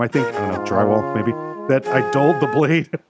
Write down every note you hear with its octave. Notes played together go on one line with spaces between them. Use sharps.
A#2 A#4
G#4
G#2
G#4
F4
A#2
C#3
D#3
G#3
F3 G#4
F3